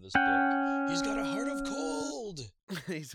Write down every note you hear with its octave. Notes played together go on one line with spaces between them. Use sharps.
C#4 F#5 G5